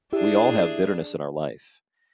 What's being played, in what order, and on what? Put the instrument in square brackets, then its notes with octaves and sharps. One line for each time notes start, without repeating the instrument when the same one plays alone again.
[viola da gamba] D4 G#4 [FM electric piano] E4 G4 E5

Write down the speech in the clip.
we all have bitterness in our life